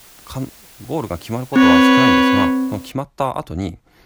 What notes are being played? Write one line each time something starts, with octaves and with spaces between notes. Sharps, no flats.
C4 B4 C#5